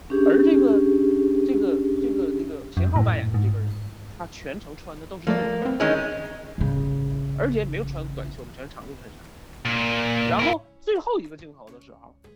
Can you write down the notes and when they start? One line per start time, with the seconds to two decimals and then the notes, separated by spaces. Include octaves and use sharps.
0.10 C#4 D4 G4 G#4
2.77 F#2
2.96 A2
3.34 G#2
5.27 F3 A3 A#3 D5
5.62 B3 C4
5.80 D#3 G#3 C#4 E4
6.58 A1 C#3
9.65 A#2
10.39 E4 A#4